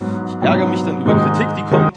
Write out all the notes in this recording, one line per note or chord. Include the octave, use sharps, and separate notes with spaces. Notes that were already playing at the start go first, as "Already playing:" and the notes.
Already playing: G#2 F#3 B3
G#2 F#3 B3
G#2 D#3 G#3 D#4
D#3 G#3 D#4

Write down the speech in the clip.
Ich ärgere mich dann über Kritik, die kommt.